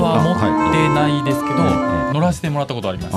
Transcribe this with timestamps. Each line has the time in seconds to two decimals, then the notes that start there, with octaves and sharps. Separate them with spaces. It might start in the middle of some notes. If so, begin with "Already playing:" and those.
Already playing: A3 A#3
0.14 F4
0.42 D#4
0.57 A4 C5
0.70 F4
0.98 D4 F4
1.26 D4
1.40 A4 D5
1.54 C4
1.81 F4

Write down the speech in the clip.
は持ってないですけど乗らせてもらったことあります。